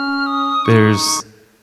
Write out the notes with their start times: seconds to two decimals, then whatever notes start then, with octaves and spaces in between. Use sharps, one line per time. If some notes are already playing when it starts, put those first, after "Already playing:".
Already playing: C#4 F6
0.27 D#6
0.65 D#4 C#6